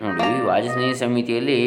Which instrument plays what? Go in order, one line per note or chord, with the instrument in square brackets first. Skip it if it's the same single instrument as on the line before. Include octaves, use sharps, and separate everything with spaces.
[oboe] D#4
[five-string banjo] A#3 A#5 [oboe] D5
[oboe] D#5